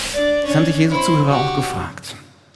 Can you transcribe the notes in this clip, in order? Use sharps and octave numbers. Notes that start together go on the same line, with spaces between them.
D4 D5
C#4 D4
C4 E4
F#4 G4